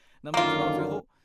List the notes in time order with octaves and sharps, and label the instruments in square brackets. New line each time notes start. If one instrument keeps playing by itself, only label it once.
[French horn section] F#2 D3 D#3 [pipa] A#3 F4